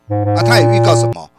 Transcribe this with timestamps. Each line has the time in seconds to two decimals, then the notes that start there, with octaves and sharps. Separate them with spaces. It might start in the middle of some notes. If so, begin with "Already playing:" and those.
0.10 G#2
0.24 G#2
0.39 A#2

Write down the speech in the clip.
啊，他也预告什么？